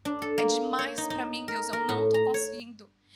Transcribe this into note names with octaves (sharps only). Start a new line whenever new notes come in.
D4
A4
A#3
C#5
D#4
D#4
A#4
A#4
A2
A#5
C#5